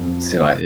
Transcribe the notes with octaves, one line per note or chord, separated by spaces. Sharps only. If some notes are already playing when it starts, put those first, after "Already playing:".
Already playing: F2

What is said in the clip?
C'est vrai.